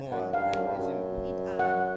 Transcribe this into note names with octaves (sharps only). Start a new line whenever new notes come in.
F#2 F#5
G2 F5
F#2 F5
G2
F#2
F#5